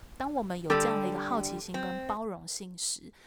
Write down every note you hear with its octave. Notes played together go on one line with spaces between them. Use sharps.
D3 G3 G4 A4
C4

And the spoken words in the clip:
当我们有这样的一个好奇心跟包容性时，